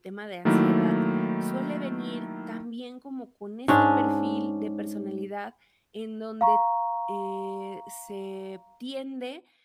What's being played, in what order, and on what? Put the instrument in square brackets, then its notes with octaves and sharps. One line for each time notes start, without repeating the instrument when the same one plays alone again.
[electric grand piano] D#3 F#3 A3 A#3 E4
[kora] G#2 C#4 D4
[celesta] F5 A#5 C#6